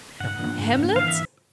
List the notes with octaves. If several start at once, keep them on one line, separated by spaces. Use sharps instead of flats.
G#2 F#5
F3 A#3 D4
G#2
F3 A#3 D4
E3 F5
E5